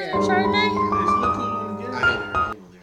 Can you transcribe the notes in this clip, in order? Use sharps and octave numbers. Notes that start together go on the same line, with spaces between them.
G#2 G3 C6
B5
C6
D6
D6
D#6
F6
D#6